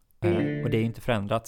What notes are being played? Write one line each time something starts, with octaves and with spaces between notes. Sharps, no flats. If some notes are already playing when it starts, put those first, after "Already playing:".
F3
A3
D3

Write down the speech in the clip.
Eh, och det är ju inte förändrat.